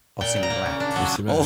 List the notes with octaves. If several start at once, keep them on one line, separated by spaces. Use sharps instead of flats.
A#2 G5
A#2
A#5
A#3
C#3
D4
F#3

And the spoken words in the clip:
Osim Lea. Osim mene.